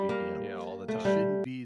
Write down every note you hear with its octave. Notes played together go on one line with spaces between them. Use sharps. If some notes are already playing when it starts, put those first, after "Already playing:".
Already playing: G3
A#3
A3
G3